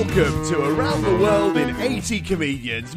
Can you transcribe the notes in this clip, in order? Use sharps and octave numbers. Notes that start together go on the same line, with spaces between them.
D#3
A2
E3
B3
G#2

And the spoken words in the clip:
Welcome to Around the World in 80 Comedians.